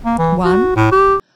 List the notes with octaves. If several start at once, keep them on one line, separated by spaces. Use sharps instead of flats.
A#3
E3
F#4
A2
G4